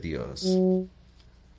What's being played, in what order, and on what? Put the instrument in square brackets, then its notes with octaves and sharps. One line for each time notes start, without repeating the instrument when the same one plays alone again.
[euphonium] F#3